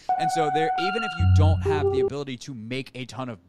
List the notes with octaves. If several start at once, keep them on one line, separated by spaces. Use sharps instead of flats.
F#5
F6
F#2
G4